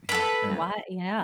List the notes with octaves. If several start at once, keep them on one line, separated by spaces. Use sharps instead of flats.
A4 B4 B5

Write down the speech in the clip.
yeah. And Why? Yeah.